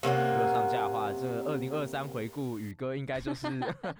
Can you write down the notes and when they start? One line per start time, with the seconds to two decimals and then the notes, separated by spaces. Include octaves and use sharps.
0.03 C3 A#3 C#4 F#5